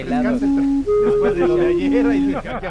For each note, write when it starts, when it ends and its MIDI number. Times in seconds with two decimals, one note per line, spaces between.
0.09 0.37 59
0.40 0.80 61
0.86 1.34 68
1.35 1.80 65
1.81 2.30 61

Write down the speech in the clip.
helados. el después de lo de ayer. le- ¿Qué